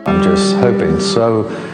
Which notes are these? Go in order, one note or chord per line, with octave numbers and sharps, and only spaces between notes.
G3